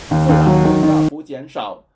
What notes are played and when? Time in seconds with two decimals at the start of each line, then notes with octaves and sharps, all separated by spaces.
0.11 D#2
0.29 D#2
0.46 F#3
0.64 D#3
0.83 D#3